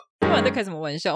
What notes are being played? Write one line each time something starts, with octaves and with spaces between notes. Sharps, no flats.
F#2 D#3 G#3 C#4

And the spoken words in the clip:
对啊，在开什么玩笑？